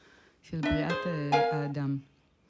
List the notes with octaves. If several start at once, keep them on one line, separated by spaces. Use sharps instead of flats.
D4 E5
G#4 C5
A#4 F5 G#5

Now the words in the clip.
של בריאת האדם.